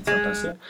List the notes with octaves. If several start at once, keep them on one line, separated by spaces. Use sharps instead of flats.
G#3